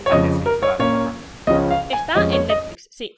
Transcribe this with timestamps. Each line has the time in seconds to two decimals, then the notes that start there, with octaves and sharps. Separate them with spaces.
0.06 C#5
0.11 F2 C#3 F3 D#5
0.46 A#4
0.63 C#5
0.79 A#2 A#3 C#4 C#5
1.47 C#2 C#3 F3 C#4 D#5
1.70 F5
1.93 G#5
2.15 F2 F3 G#3 C#4 D#5
2.33 C#5
2.50 D#5